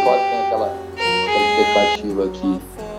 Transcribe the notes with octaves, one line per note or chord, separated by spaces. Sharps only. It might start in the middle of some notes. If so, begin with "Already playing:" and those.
Already playing: G4
A#4
G#4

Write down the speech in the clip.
Claro que tem aquela, aquela expectativa que,